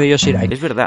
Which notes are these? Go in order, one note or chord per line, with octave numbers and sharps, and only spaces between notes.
G2 F#3 B3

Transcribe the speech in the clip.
de Yoshirai. Es verdad.